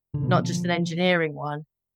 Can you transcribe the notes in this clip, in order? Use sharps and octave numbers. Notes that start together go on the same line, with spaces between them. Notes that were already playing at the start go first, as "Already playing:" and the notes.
D3
B2
F3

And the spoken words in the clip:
not just an engineering one.